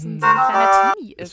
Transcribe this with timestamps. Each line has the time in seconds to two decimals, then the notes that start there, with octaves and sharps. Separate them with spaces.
0.22 F#4 A#4 C5
0.37 C4
0.53 G3 G4 D5